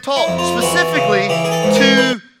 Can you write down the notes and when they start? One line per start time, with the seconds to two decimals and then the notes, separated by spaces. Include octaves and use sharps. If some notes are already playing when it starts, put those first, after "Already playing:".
0.16 E4
0.27 F2
0.39 F4
0.61 E3 F#4
0.95 C#3
1.29 E3 G4
1.45 G#4
1.52 A4
1.63 G#2
1.75 A#4
1.97 B4